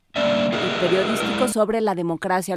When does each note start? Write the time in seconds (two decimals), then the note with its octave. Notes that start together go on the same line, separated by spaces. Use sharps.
0.16 D3 G3 A#3 C#4 D5 E5
0.52 F4 G4 G#4 A#4 D#5 E5
1.20 G#3 E4 A#4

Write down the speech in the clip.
y periodístico sobre la democracia.